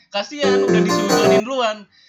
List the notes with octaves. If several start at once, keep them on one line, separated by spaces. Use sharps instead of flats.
G2
F2
D4 F4
C4 D4 A#4 B4 D#5 F#5
C3 F#3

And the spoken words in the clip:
Kasihan udah disuzonin duluan.